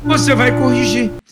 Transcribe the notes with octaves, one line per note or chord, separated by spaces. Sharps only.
A#2 D4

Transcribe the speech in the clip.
Você vai corrigir.